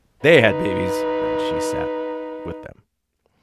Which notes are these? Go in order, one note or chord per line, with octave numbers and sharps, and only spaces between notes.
D#4 B4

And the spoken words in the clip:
They had babies, and she sat with them.